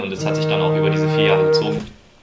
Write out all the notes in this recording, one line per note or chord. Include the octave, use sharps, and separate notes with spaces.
D#3
A#4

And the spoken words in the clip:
Und das hat sich dann auch über diese vier Jahre gezogen.